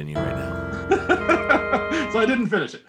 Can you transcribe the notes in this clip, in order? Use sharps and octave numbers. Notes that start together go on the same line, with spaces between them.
C2 F2 E4 A#4
G#3 D#5 C6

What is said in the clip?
in you right now. so I didn't finish it.